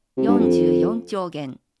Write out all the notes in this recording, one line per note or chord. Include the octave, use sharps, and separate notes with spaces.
C3
G2
F2